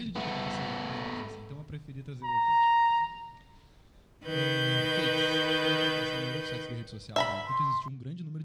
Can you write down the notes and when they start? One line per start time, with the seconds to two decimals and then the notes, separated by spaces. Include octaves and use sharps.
0.16 A3 B3
2.24 A#5
4.24 D#3 B4 G6
7.16 E5 A#5 B5
7.47 C6